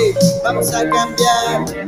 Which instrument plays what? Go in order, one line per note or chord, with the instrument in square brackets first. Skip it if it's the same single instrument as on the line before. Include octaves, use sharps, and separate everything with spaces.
[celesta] C#5
[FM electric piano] C6